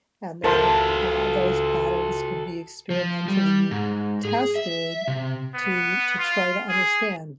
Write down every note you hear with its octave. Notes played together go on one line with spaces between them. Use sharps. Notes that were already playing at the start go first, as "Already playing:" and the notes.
F4 F#4 A4 A#4 C5 E5 F5 A5
F3
G3
G#2
G#4
E5
C3
B3
F4
G#4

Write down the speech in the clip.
and then uh, those patterns can be experimentally tested to to try to understand